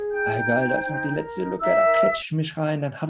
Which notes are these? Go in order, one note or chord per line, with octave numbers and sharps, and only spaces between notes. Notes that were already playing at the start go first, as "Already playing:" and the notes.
Already playing: G#4
D#4 G5 G6
D#4
C5
D#4
A#4
D#4
D#4 E5 E6
A#4